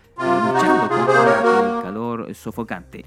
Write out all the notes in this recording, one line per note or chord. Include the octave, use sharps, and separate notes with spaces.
C3 F4
C3
D#4 F#4
C3
C3 F4 G#4
G#4 C5
A#3
A#4 C#5
A#3
F#4 A#4